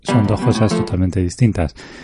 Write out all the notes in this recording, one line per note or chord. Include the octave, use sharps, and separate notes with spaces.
B2 G3
C#2
B2 G3
A2
F3 A3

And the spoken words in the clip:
Son dos cosas totalmente distintas.